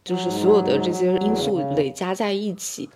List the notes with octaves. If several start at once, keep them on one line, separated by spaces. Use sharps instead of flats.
F#3
G#2
F#3
G#2
F#3
F#3
F#3
E2
C#3
C#3
E2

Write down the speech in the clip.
就是所有的这些因素累加在一起。